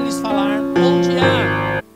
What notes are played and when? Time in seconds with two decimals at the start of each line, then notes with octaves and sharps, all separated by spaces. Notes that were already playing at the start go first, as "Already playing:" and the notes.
Already playing: F3 C#4
0.30 C#4
0.76 F3
1.22 G#1